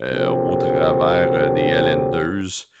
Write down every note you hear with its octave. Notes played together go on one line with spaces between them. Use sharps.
A#1 C3 F#3 G4 A4 C5